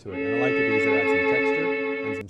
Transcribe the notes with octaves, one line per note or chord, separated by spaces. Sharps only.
C#4 A4